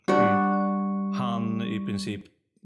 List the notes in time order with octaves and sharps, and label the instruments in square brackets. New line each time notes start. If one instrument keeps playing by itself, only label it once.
[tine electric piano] G3 C#6 [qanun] D4 F#4